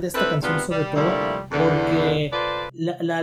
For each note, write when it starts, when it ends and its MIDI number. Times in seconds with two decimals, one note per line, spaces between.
0.15 0.34 60
0.15 0.34 62
0.15 0.34 64
0.15 0.34 69
0.15 0.34 71
0.42 0.61 44
0.42 0.61 48
0.42 0.61 59
0.42 0.61 60
0.42 0.61 62
0.42 0.61 65
0.71 0.94 55
0.95 1.37 50
0.95 1.37 53
0.95 1.37 55
0.95 1.37 57
0.95 1.37 58
0.95 1.37 64
1.52 2.14 40
1.52 2.14 50
2.32 2.67 65
2.32 2.67 69
2.32 2.67 71
2.32 2.67 72
2.32 2.67 74